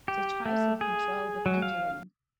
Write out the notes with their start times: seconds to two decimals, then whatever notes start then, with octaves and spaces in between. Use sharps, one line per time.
0.08 G4
0.46 A3
0.81 G#4
1.46 F#3
1.62 F5